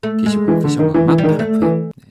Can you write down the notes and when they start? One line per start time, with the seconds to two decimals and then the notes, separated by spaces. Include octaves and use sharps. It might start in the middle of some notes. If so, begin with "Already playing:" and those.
0.03 A3
0.26 G#3
0.48 E3
0.64 D3
0.79 D#3
0.94 E3
1.08 E3
1.18 G3
1.23 D#3
1.29 G#3
1.39 A3
1.62 E3